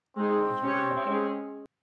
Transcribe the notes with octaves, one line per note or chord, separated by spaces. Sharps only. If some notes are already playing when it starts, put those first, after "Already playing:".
G#3 C4 D#4 G#4
C#4 G4 C#5
G#3 C#4 G#4